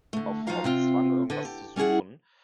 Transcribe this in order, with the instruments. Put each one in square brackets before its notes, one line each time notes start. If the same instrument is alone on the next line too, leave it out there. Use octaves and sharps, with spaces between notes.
[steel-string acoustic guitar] D3 A3
F3 F#3 D#4 F4 F5 A#5
C3 C4 F4
D3 B3
G4
G3 C#4 E4 G#4 F#5